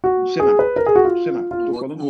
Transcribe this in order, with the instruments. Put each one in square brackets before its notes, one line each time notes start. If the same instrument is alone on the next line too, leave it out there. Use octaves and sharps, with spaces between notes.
[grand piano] F#4
G#4
B4
A#4
G#4
F#4
F4
F4